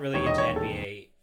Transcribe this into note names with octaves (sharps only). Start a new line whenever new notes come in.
E1 D#2 D#3 C#5
D#5
C#5
A4